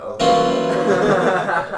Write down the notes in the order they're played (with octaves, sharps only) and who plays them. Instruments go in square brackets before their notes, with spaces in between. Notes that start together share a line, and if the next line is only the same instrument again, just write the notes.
[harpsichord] E3 F#3 G3 A#3 C#4 F4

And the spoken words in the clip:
Oh, on. yeah.